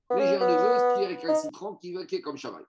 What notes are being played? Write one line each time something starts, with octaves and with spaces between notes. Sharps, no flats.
B3
C#4
B3
D#4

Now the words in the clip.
Mais j'ai un neveu qui est récalcitrant, qui, qui est comme Chavaï.